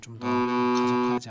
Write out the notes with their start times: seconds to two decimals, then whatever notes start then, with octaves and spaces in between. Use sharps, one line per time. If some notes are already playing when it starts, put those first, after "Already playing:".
0.19 B2
0.46 B2